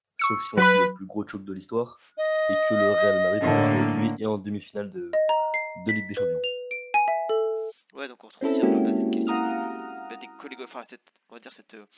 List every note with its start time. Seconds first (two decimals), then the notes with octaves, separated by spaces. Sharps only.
0.19 C#6 E6 C#7
0.58 F#3 B4 B5
2.18 D#5
3.41 A2 D3 A#3
5.13 D#5
5.29 A#5
5.54 C7
5.89 B6
6.17 B4
6.44 F7
6.71 D7
6.94 G#5
7.08 E5
7.29 A4
8.41 C4 C#4 E4 A4
8.63 G#3 A#3 C#4 E4 F#4 G4
9.27 F5 F#5 A#5 D#6 F6